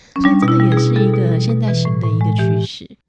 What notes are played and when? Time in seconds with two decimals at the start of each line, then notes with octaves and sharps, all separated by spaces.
0.16 C#4
0.24 G3 D4
0.43 B2
0.48 E4
0.60 G3
0.72 G#4
0.78 B2
0.96 G3 A4
1.13 B2
1.32 G3
1.49 B2
1.67 E3 B4
1.85 A2
2.04 A2
2.21 G#3
2.38 E3 G4